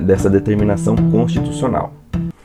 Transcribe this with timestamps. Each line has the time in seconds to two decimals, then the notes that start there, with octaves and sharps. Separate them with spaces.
0.16 C#3
0.19 D3
0.59 E3
0.97 E3
1.36 D3
2.13 E3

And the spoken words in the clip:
dessa determinação constitucional.